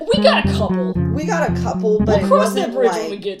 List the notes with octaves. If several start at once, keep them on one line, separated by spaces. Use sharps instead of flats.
G3
G#3
F2 C#3 G3
F#3
F2 C#3 F3
F3
E2 C3 F3
F#3
E2 C3 G#3
G3
F#3
G3